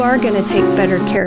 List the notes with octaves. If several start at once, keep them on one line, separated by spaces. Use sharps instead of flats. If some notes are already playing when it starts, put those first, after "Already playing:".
Already playing: A#2
G#3
F4
C#3 F#4
G#3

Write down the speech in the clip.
are going to take better care